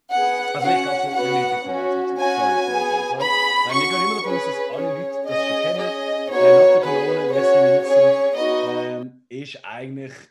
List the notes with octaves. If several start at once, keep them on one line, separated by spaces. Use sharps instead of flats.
B3 G#4 F#5
C#4 F#4 F#5
B3 F#4 F#5
C#4 F#4
C#4 F#4 G#5
B3 G#4
B3 G#4 B5
C#4 F#4 C#6
C#4 G#4 B4
C#4 G#4 C#5
C#4 G#4 D#5
C#4 G#4 D#5
B3 D#4 F#4 C#5
B3 G#4 B4
C#4 F#4 C#5
C#4 G#4 C#5
B3 D#4 F#4 D#5